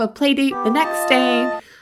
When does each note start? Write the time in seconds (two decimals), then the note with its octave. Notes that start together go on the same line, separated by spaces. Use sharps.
0.51 B3 G4
0.84 F4 D#5 A5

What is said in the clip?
a play date the next day.